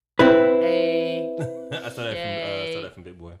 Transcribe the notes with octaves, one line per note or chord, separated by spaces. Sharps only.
C4 E4 B4